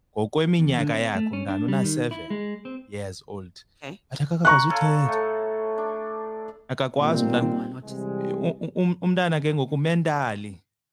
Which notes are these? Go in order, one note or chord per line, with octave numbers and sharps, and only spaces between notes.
E2
D3
C4
A3
C#4
D4
G3
D#3
E4
G#3
C4
A#5 C#6 F#6
F4 A4 C#5
A2 A3
D4
A#2 D#3 G3 C4
C3 E3 G3 G#3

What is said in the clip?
ngokweminyaka yakhe umntana una-seven years old. Okay. But akakakwazi uthetha. Akakwazi umntana ungumani autism. U- u- um- umntana ke ngoku mentally